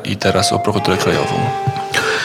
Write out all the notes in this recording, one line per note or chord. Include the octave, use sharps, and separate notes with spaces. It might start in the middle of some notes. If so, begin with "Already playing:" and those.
F5
G4 G#5
G#4 A4 D#5
G4 C5 G5 G#5
A#2 C4 A4